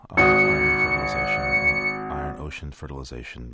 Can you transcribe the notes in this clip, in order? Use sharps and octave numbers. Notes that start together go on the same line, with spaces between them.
G#1 F#4 D#6 C#7